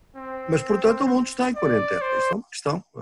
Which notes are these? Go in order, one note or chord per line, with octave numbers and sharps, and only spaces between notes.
C4
D5
C5